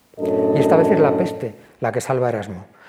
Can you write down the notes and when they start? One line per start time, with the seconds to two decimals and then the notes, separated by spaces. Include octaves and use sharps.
0.20 F#2 A2 D4 A4 D#5